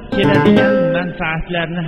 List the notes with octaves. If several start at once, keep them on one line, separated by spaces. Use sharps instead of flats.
C4
D3
D3
G#3
C4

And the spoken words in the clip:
keladigan manfaatlarni